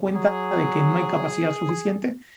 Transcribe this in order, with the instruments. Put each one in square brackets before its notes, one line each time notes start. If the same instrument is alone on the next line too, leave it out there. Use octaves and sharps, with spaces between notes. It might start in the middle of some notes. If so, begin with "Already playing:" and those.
[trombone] F#3 [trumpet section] G#4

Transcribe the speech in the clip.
cuenta de que no hay capacidad suficiente